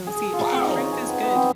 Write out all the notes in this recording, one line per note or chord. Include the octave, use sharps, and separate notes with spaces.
G#4
A4
F4
C4
D#4
C#5
G#5
B3
B3
C4